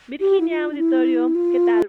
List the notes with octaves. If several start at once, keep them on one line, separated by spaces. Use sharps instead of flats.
G4
E4
F4
D4
E4
F4